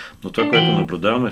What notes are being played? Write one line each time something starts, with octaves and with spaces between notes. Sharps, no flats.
D4
E3 F3 F#4 E5 G5 D7 F#7 G7